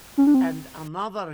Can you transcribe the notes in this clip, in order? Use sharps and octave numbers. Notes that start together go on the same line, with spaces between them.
C#4
D4
C4